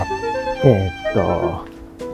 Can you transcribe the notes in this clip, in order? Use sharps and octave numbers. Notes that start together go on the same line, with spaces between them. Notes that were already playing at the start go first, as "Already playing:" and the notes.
Already playing: A5
G4
A#4
C5
C5
C5 G5
D#5
D5
A4
F4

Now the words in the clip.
えっ、と、